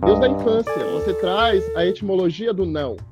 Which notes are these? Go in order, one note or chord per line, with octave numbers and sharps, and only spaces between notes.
G2 D#5
A4 D5 G#5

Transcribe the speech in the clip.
Deus da infância, você traz a etimologia do não.